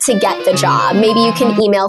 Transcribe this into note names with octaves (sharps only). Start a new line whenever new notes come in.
D5
F4
B4
C#3
C5
A#3
C6
E3
G#3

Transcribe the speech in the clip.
to get the job. Maybe you can email